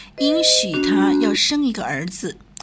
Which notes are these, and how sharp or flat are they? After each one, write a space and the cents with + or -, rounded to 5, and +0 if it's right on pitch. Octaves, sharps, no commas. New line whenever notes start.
C5 -40 D#5 +0
D4 -25 F#4 +0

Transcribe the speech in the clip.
应许他要生一个儿子，